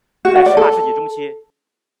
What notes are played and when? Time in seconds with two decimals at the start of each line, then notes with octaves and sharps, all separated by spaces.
0.25 F#4
0.35 F#5
0.46 D5
0.57 A4